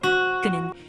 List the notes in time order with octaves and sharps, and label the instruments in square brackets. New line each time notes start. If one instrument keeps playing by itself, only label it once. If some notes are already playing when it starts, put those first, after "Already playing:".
[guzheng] F#4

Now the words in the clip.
그는